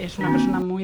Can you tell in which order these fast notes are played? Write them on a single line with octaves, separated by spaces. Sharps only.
D#3 D4 F#4 C4 A#3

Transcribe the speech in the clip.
es una persona muy